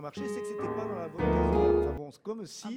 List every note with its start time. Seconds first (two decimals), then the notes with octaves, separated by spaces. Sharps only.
0.17 G#3
0.58 A1 D#2
1.18 D2 F3 A#3 B3 D#4
1.52 F4 G#4